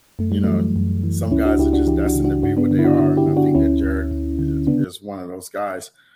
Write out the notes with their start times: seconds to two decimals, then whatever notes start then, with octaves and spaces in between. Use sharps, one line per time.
0.19 F#2 A3
0.32 G3
0.44 E3 F#3 A3
0.76 F#2
1.03 E3
1.31 C#2 C#4 E4
1.45 D4 F#4
1.59 C#2 E4 G4
1.73 D4 F#4
1.87 E3 E4 G4
2.06 D4 F#4
2.15 C#3
2.24 D4 F#4
2.43 G2 D4 F#4
2.57 B3 D4
2.71 D3
2.79 E4
2.85 D4 F#4
2.99 D3 D4 F#4
3.17 E4 G4
3.27 D3
3.37 D4 F#4
3.55 D2 C#4 E4
3.84 D2
4.11 D2
4.39 D3
4.67 C#3 B3 D4